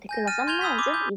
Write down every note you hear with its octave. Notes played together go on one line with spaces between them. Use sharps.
G#5 G6 A#6
F6 A6 D#7
C6 G6 G#6 F7 G7
B5 D#6 E6 G6 B6
D6
G6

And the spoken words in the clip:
데킬라 sunrise 이